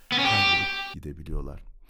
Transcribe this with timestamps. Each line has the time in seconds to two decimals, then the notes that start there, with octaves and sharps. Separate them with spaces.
0.12 B3
0.18 C#4
0.25 G4